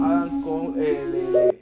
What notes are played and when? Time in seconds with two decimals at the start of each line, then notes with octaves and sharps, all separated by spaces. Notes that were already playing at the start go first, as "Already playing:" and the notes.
Already playing: C#4
0.90 F4
1.16 F#4
1.34 D#5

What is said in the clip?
Adam con, eh,